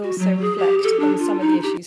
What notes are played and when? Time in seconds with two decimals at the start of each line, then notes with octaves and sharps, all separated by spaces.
0.03 F#4
0.19 F#3
0.41 G#4
0.58 G4
0.83 A4
1.00 D4
1.19 F4
1.40 D#4
1.63 G4